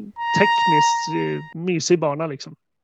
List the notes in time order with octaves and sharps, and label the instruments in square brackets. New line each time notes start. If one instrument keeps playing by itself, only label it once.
[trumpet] A#5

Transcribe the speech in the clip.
tekniskt eh, mysig bana liksom.